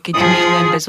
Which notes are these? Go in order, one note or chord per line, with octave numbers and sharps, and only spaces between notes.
F3 G#4 D#6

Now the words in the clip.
keď milujem bez